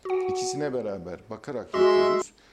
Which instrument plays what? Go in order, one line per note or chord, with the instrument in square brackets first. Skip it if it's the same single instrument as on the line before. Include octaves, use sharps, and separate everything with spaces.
[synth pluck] F#4 F#5
[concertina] G#3 E5 C6 [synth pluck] F#4